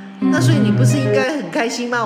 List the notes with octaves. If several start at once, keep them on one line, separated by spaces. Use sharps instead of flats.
C4
B2
G#3
B2
D#5
G#4